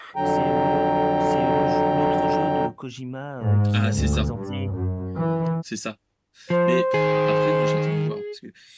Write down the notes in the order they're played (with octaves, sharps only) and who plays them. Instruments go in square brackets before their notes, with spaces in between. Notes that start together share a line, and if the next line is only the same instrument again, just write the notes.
[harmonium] F2 D3 F#3 G5 A#5
[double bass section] G#2
D2
G2
F#2
E3
[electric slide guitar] F3 [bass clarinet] C5
[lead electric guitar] D#3 [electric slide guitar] G#4